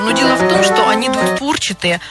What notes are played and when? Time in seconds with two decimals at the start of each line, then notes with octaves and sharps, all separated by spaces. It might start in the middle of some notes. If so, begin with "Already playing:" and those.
Already playing: B4
0.09 E3 C4
0.24 E3 D#5
0.39 F#3 D#5
0.55 G3 F#4
0.70 A4
0.86 C4
1.01 C4
1.17 F#3 D#5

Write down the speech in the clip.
Но дело в том, что они двухстворчатые.